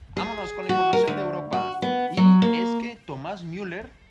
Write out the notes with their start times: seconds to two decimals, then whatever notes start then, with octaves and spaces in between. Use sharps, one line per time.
0.17 G#4
0.69 F#4
0.93 A#4
1.07 D2
1.53 F#4
1.82 B3
2.17 F#3
2.42 A#3